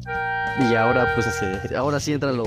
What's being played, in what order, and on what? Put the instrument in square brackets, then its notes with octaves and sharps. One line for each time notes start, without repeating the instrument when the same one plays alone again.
[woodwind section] A#4 G5